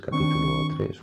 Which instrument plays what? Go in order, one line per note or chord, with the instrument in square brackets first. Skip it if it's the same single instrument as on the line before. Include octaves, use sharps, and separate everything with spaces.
[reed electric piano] D#3 C4 D4 [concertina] C#6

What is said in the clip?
capítulo 3